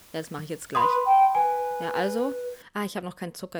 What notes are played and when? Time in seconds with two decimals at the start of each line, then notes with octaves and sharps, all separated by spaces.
0.75 B4 B5 C6 D#6
1.05 G5
1.35 B4 G#5